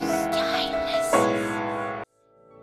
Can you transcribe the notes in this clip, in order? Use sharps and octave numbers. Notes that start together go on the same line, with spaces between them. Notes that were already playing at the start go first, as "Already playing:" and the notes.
Already playing: D#2 C#3 E3 G#3 F#5
E5
F#5
E5
F#5
E5
E5
B1 A2 G#3 B3 C#5